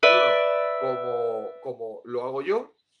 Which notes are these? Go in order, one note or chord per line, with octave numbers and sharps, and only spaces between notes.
B4 D5 E5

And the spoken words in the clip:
Uno, como, como lo hago yo,